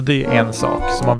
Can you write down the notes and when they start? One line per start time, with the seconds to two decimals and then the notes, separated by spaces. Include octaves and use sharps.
0.23 A#3 B3 D4 A#4 C#5
0.44 F2 A2
0.57 D4 F4
0.80 F#2 F4 B4 F#5
0.97 G#2 C3 F#3 C#4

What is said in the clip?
det är en sak. Så man